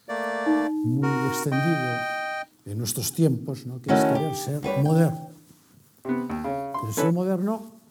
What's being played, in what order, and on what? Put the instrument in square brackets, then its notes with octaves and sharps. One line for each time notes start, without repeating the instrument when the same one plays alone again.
[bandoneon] A3 A#3 D5
[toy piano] D#4
[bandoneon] F#4 A#4
[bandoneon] D#5 G5 [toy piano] C#6
[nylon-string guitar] D#3 A3 C#4 E4 F#4 A4
G4
D2 G3 B4 C#5
G5
[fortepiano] C3 B3
D#2
C#3 C#4
C6
E3 C#4 A4 B4